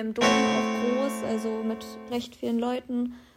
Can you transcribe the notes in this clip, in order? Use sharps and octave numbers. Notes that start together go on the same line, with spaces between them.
A3 C4 E4 F#4 C#5 E5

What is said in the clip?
im Dom auch groß, also mit recht vielen Leuten,